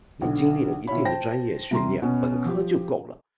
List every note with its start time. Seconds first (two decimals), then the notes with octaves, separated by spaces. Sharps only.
0.21 B1 D3 D4
0.87 B2 E4 F4 C#5 B5
1.05 C5 G5 A5 A#6
1.71 C3 G3 A#5 C6
2.02 B2 B3 C#4
2.45 F3 G4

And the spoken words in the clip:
你经历了一定的专业训练，本科就够了。